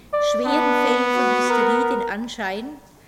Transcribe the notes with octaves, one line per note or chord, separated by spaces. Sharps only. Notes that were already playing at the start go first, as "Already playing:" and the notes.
D5
B3 D4
F#4
A#4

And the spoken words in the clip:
schweren Fällen von Hysterie den Anschein,